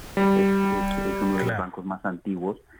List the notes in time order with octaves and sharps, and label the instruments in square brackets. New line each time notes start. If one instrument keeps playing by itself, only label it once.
[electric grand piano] G3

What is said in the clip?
es, es, uno de los bancos más antiguos,